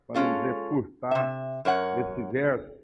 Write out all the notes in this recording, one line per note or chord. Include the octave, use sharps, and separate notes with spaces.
G#3 C#4 F4 A4
C3 E5
F#2 A#4 C#5 F#5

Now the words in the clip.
para não dizer furtar, esse verso